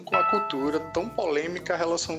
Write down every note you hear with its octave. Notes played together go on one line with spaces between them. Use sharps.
E5 A5 E6